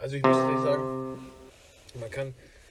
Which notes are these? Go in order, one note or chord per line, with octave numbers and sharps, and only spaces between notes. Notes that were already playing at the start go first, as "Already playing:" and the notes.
C3